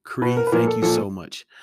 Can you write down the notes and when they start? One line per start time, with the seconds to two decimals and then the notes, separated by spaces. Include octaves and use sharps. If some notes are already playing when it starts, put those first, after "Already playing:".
0.21 B2 B4
0.37 A#4
0.47 B4
0.52 A#2 F3 A#4
0.67 A4
0.82 A#2 F3 A4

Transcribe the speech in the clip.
Cree, thank you so much.